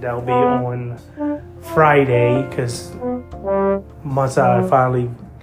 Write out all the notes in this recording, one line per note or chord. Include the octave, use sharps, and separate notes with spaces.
B3
D4
E4
D4
B3
G3
F#3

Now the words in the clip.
That'll be on Friday because once I finally